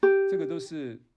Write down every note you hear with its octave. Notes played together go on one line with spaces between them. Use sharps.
G4